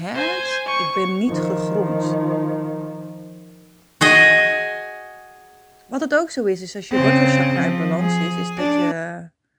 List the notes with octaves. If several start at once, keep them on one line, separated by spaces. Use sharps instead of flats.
C5 G#5
C#6
D#3 F3
F#4 G#4 D#5
C#3 C4
F3
G#4
D4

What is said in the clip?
head. Ik ben niet gegrond. Wat het ook zo is, is als je wortelchakra uit balans is, is dat je